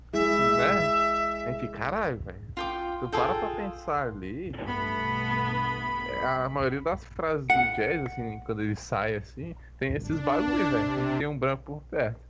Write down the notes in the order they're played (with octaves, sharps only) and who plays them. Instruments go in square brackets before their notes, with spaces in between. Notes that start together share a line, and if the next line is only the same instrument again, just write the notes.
[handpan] G#3 E4 G#4 [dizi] E5
[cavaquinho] F4 G5 D6
F4 G#4 A4 G5
[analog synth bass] G2 [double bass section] B2 A3 [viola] B3 [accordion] B5
[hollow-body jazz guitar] F#5
[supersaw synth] D4
C3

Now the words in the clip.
Sim. Né? A gente, caralho, velho. Tu para pra pensar ali. A maioria das frases do jazz, assim, quando ele sai assim, tem esses bagulho, velho. Quando tem um branco por perto.